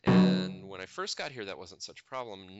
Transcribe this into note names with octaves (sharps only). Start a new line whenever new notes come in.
B2 D3 F#3